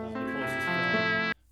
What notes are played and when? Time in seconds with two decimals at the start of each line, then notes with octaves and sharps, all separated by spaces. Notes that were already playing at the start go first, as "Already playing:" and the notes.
Already playing: A3
0.15 C4
0.28 E4
0.41 C3
0.67 F3
0.93 A3